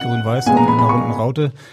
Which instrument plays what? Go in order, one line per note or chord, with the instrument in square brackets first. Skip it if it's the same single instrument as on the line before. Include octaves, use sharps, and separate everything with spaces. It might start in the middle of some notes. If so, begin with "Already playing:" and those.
Already playing: [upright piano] F#5
A#2 G#3 B3 G#5
A#5
B5
B5
C#6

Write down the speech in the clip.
grün-weiß und mit einer runden Raute.